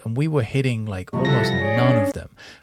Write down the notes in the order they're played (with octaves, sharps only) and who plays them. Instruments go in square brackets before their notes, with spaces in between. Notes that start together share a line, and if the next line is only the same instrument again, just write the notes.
[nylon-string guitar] C3 F3 G3 [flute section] D#5 C#6
[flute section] E4 A4 F#5 [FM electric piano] A#6
[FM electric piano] A#6
[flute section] G#4 C#5 D5
[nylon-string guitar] C#4 D4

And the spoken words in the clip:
and we were hitting like almost none of them.